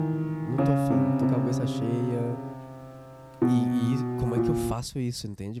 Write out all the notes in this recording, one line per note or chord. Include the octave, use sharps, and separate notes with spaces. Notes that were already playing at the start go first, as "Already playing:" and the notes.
Already playing: D#3 E3
C#3
C3
C3
B2
A#2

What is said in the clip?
Não tô afim, tô com a cabeça cheia. E, e como é que eu faço isso, entende?